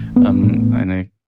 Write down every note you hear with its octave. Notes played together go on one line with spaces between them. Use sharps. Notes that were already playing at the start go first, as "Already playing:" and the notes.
Already playing: A1 A2
B3
A1 A2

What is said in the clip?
ähm, eine